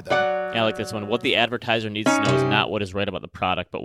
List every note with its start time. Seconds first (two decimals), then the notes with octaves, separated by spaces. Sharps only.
0.10 F#3 D5 F#5
2.06 C#4 D#4 C#5
2.25 C3 G3